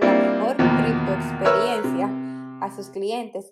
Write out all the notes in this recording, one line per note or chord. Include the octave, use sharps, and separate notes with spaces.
G3 A#3 C4 D4 E4 F4
E2 B2 D#3 F3 A#3
A#4 B4 C#5 E5 E6 F6
C3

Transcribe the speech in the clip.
la mejor cripto experiencia a sus clientes